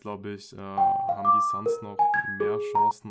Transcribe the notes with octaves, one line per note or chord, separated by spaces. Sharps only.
G5
F5
D6
A#4
G#5
G#6
G#4
A#5